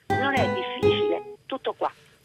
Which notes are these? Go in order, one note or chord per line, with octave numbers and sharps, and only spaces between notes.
G4
B3
G#4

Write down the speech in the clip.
non è difficile, tutto qua.